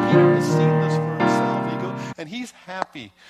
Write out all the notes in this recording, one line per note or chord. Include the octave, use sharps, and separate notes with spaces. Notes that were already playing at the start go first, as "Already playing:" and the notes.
Already playing: A#2 G3 D4
D3 F3
D#3
C3 D#3 G3 A#3 F4